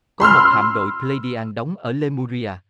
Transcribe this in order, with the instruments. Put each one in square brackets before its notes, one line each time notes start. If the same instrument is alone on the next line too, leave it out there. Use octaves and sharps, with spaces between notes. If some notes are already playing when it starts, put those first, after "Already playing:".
[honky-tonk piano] B5 C6 E6 F6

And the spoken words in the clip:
Có một hạm đội Pleiadian đóng ở Lemuria,